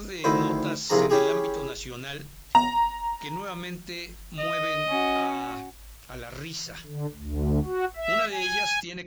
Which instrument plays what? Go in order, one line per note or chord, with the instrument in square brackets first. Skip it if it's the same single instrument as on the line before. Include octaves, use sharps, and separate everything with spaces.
[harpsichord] D2 D#3 E4 C5
C2 C3 F3 G#4 A#5
C#4 E4 G4 G#4
[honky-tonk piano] A#5
[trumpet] D#5
[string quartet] C#4 F#4
[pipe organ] D3
D2
F#4
E5
G#5